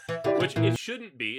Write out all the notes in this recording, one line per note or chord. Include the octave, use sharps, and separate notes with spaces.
E3
D3 E4 G4 D5
C#3
A#2 E3